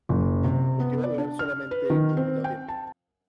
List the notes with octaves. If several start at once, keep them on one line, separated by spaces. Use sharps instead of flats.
F#1
C3
B3
D5
D4
F6
B4
D#3
C4
G5
A5